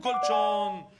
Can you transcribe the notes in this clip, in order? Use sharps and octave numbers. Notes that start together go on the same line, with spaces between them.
F#5
D6
D5
G#5